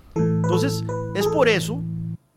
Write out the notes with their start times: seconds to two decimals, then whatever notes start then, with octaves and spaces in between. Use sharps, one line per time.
0.16 A2 E3 A4
0.44 B4
0.53 A4
0.89 B4
1.21 G#4
1.26 A4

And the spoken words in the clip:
Entonces, es por eso